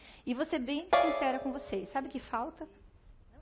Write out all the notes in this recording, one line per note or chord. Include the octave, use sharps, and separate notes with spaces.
G#4 C#5 D5 E5 F5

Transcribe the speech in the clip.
E vou ser bem sincera com vocês. Sabe o que falta?